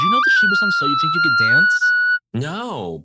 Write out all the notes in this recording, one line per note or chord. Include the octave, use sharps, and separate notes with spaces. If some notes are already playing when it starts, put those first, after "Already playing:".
Already playing: D6
G6
F#6
F6
E6
F6
F#6
F#6